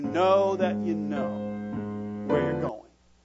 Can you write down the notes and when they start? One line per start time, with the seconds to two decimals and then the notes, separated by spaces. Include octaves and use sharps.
0.04 G#2 G#3
0.60 G#2 G#3
1.16 G#2 G#3 C5
1.73 G#2 G#3
2.29 E2 D3 F3 B4 D5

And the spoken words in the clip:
know that you know where you're going.